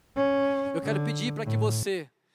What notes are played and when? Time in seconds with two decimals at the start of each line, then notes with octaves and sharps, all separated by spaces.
0.16 C#4
0.83 D3
1.44 A2